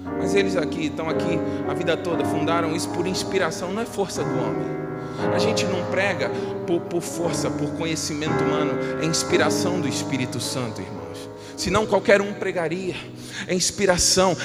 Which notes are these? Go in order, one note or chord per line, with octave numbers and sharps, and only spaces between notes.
F2 D#3 A#3 D4 G4
G2 D3 G#3 C4
A#1 G#2 G3 D4 F4
A#1 G#2 G3
D2 C3 D#3
A#1 G#2 F3 G#3
A#1 G#2 G3
D2 D3 G#3 D#4
D2 C3 F3
G#2 D#3 G#3 D4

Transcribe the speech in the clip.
Mas eles aqui estão aqui a vida toda, fundaram isso por inspiração, não é força do homem. A gente não prega por, por força, por conhecimento humano, é inspiração do Espírito Santo, irmãos senão qualquer um pregaria. É inspiração.